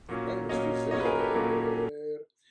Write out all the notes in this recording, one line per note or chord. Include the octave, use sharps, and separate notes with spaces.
A#2 F#3 A#3 C#4
A#2 F#3 A#3 C#4 C#5 D#5
A#2 F#3 A#3 C#4 C#5 D#5
B4
G#4 A#4
G4 A4
A#2 F#3 A#3 C#4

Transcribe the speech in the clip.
Ele vai nos dizer